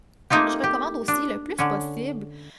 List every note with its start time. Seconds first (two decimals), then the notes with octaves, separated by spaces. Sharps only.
0.30 A3 A#3 C4 D#4 F4 G4
0.64 G4
1.08 D4
1.58 D3 C#4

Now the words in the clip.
Je recommande aussi le plus possible